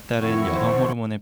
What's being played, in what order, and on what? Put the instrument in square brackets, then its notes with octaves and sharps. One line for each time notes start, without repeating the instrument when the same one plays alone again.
[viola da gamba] F2 D#3 [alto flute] E4 [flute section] F#5 G5 C#6
[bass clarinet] C5